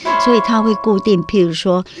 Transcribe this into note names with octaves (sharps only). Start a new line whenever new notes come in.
E4 C5 C#5 F5